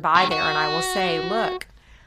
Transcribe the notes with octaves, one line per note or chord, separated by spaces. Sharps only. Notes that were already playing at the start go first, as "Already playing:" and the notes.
D#3 G3
F#4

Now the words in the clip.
by there and I will say, Look,